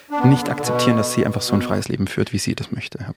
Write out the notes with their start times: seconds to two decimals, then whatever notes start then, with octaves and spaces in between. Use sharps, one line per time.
0.11 D4
0.19 B3
0.40 D3
0.57 D3
0.62 B2
1.47 B2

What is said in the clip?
nicht akzeptieren, dass sie einfach so ein freies Leben führt, wie sie das möchte.